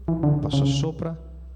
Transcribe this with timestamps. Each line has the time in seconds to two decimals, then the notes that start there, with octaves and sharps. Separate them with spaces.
0.08 E3
0.23 D3
0.53 C#3